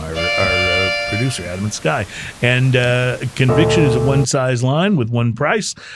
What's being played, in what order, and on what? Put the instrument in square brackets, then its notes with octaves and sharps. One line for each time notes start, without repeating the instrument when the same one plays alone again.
[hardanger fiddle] D5 F5
[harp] D2 A#2 A4 D#5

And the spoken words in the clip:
our our uh, producer, Adam and Sky. And uh, conviction is a one size line with one price,